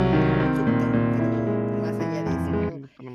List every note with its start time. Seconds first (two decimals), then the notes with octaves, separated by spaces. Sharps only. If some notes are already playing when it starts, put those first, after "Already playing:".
Already playing: C2 F#3
0.13 D#3
0.40 C4
0.67 A#2
0.93 A#2
1.19 E4
1.47 G#3
1.73 G#3
2.00 E3
2.26 F2
2.53 G#3